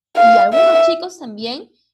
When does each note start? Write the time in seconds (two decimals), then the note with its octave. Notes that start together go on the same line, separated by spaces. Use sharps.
0.16 F5
0.54 E5